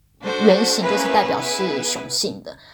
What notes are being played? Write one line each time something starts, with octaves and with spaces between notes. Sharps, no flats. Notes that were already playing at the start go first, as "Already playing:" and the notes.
D4 F#4 A4 C5
A#3 C#4 E4 G#4 B4
B3 E4 G#4 B4